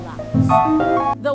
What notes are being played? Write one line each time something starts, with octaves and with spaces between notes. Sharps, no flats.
D#5
G2 A#2 D#3 A3 C4
E5 F#5 A5 C#6 D#6
D#4
E4 G4 C5 D#5 F5
G#5 C#6